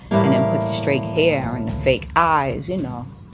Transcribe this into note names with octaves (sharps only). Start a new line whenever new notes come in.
A2 E3 G3 A#3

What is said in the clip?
and then put the straight hair and the fake eyes, you know.